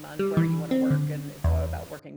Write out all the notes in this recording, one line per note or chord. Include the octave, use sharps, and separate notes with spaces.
G3
E3
C4
D3
E2